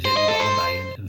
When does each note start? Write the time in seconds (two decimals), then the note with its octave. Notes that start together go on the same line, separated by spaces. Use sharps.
0.05 C5
0.17 D#5
0.28 A4
0.40 C5